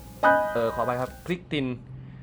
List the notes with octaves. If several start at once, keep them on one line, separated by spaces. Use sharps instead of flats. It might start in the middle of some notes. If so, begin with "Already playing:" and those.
D#5 G#5 B5 D#6 F#6 G6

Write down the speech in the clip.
เออขอไปครับคลิกติน